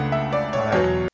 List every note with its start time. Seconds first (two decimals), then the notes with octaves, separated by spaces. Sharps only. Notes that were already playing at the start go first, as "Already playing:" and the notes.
Already playing: C#2 C#3 A3 D4 F#5
0.12 E5
0.33 D5
0.53 C#5
0.72 E2 B2 F#3 C#5